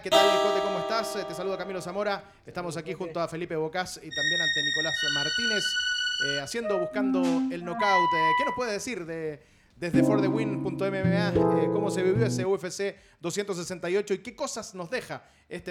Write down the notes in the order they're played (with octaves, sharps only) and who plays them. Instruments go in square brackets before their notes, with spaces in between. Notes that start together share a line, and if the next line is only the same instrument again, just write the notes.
[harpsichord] D#4 E4 G4
[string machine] A#6
F#6
[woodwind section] D#5
C4
A#3
B5
[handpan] C#3 C4 C#4 D#4 E4
B2 F3
E4 G#4 A4 B4 C5
B2 B3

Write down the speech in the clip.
¿Qué tal, Cote? ¿Cómo estás? Te saluda Camilo Zamora. Estamos aquí junto a Felipe Bocas y también ante Nicolás Martínez, eh, haciendo, buscando el knockout. Eh, ¿Qué nos puede decir de, desde forthewin.mma eh, cómo se vivió ese UFC 268 y qué cosas nos deja este